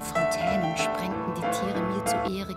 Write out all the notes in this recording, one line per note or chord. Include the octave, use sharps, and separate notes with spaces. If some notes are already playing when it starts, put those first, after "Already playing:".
Already playing: D3 A3
D3 A3 E5
F5
D3 A3 E5
G5
D3 A3 E5
A2 E3 A3
A2 E3 A3 F5
A2 E3 A3
A2 E3 A3 F5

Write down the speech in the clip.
Fontänen sprengten die Tiere mir zu Ehre